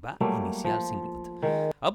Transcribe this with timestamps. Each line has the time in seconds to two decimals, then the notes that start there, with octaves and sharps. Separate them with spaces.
0.20 F#3 G3 A3 A#3
0.64 F3
1.42 D#3 G#3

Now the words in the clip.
va iniciar el cinglot. El